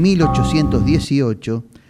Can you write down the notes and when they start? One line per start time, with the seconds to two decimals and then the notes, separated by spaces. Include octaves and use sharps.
0.22 B1 F3 G3 C#4 G5 C#6 D#6
0.64 C#2 G2 B2